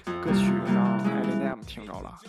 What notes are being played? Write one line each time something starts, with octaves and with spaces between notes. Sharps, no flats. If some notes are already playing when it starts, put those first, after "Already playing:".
F2
C3 E3 G3 A#3
F2
C3 E3 G3 A#3
E3
G#3 C#4 E4
E3